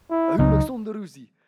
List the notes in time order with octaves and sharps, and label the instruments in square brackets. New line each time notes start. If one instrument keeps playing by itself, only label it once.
[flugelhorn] E4
[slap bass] C#2 C#3 F#3 [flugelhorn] D#4